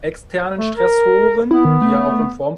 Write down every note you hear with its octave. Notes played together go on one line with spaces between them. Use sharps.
A3
A#4
B3 E4
D#3
A3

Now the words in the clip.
externen Stressoren, die ja auch in Form